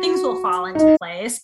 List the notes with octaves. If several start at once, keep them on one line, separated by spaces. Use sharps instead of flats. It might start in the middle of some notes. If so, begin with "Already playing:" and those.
Already playing: F#4
D#4